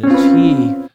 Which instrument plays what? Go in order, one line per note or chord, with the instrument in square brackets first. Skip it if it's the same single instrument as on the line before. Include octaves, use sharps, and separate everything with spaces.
[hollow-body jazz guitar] C#4
C4
F4
B4